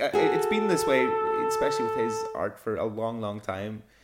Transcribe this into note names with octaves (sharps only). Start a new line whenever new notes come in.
F#4 G#4 A4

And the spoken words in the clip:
uh, it's been this way, especially with his art for a long, long time.